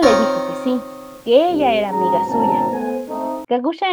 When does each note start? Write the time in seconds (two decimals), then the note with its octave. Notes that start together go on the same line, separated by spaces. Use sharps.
0.03 D#3 C4 F4 A#4 C#5
1.48 C2
1.88 G#1 G#2 F#3 C#4 G#4 A#5
2.26 G#1 B2 C4 C#4 A5 A#5
2.72 A3 B3 C5 G#5
3.09 A3 C4 D#4